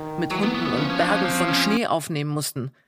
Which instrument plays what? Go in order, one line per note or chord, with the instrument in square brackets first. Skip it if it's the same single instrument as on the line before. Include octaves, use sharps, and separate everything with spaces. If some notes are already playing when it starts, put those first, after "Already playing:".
Already playing: [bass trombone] D#3
[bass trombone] E3 [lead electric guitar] F#3
[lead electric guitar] B3
B3
B3
[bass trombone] F3 [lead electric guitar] C#4
[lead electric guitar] C#4
D4
C#4
C4
C#4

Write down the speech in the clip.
mit Hunden und Bergen von Schnee aufnehmen mussten.